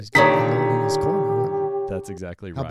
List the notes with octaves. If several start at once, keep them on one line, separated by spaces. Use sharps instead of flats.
A#2 D3 D#3 G4 C#5 B6